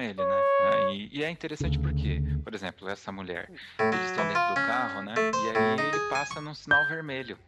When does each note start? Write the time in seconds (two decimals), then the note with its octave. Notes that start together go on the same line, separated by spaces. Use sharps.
0.19 C#5
1.60 D2 C#3
3.79 A2
3.92 F#3
4.18 E3
4.35 F4
4.56 C#4
5.16 A3
5.33 C5
5.55 A2
5.78 D#4
5.93 G#4
6.15 G#5
6.31 C#6
6.71 G6